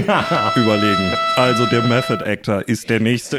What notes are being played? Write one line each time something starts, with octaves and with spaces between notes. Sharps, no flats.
E5 E6